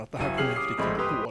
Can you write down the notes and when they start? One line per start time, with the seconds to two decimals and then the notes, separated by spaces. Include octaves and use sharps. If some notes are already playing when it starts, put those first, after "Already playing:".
0.19 F#1 F#3 E4 D#7
0.38 C#4 G4 G#4 F6 C7 F#7
0.56 D6 D#6 C7
0.78 A#1 A2 G#3 C5 B5
0.99 G4 B4 C6 D#6